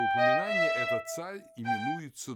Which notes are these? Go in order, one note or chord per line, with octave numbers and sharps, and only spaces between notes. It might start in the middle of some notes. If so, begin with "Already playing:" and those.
Already playing: G5
D#5
E5
G5